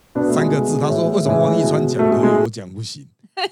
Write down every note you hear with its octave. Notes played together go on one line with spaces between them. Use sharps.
B2 B3 D4
A3
G#3
B2
A2 E3
A2 E3 G#3
B2
B2 A3
G#3
G#3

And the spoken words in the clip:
三个字。他说为什么王一川讲可以，我讲不行？